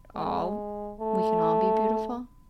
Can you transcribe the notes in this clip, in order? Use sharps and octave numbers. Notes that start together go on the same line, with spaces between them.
G#3
A3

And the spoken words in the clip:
all we can all be beautiful.